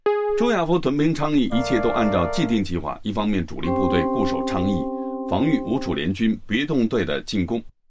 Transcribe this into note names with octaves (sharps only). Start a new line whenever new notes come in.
G#4
B1 A3 A#4 D5 F5
C4 C#4 G4 C5 G5 C6